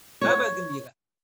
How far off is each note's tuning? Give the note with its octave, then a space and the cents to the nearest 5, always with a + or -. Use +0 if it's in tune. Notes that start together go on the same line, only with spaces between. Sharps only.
C#5 +5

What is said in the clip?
Kabar gembira.